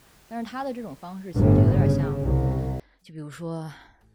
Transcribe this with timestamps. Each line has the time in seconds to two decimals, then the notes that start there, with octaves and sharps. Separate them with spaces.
1.36 G1 A2
1.77 C#3
2.24 C2